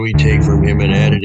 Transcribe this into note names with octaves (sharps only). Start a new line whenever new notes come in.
D2 D3
D3
E3
D2
D2
D2
G3
D3